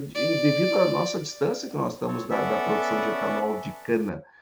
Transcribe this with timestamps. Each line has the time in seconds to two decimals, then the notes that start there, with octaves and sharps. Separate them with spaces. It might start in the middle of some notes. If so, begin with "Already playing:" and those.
0.15 D5
2.07 C4 A4 C#5
2.31 B3 C#4 A4 D5 E5 F#5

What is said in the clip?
e, devido à nossa distância que nós estamos da, da, produção de etanol de cana,